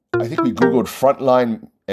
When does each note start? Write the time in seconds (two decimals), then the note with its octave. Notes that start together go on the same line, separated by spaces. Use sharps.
0.14 A#2 F4
0.38 E4
0.61 F3 G4 A#4